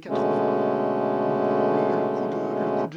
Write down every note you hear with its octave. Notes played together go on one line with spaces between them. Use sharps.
B2 D3 G#3 A3 C#4